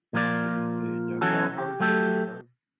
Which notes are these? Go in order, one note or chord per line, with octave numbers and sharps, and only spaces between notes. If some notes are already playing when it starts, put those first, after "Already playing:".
A#2 F3 A#3 F4 D5
E2 E3 F#3 C#4 F#4 A4
G4
F#3 A3 G4 A4